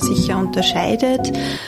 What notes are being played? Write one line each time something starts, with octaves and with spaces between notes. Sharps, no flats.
C2 B2 F#3 B3 D6
C6
G#5
F#5
F5
F#5
F5
C#2 C#3 F#3 B3 F#5
F5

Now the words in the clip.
sicher unterscheidet.